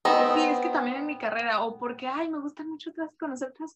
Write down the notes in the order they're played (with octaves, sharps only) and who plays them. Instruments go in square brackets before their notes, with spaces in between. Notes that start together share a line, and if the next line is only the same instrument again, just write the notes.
[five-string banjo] B3 C4 D#4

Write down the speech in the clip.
sí, es que también en mi carrera, o porque, ay, me gusta mucho conocer otras